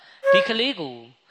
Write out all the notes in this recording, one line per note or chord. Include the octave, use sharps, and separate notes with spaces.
C#5